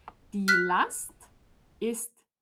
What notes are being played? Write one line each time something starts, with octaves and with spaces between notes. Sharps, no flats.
F6 F#6 B6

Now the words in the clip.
Die Last ist